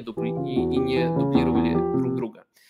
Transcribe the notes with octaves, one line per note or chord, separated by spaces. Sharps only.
E3 G4
C#3 F4
E2 F#4
E2 G4
E3
C#3
E2
E2
F3 G4
C3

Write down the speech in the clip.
дубли, и, не дублировали друг друга.